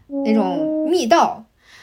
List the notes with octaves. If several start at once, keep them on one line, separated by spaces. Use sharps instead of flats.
C#4
D#4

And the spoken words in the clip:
那种密道